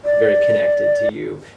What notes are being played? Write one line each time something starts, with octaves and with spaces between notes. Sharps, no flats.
D5